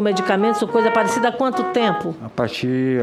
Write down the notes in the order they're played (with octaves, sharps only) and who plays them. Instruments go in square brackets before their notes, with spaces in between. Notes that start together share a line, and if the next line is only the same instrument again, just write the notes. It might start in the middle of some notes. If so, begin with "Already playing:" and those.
[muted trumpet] F#4
G#4
A#4
F#4
G#4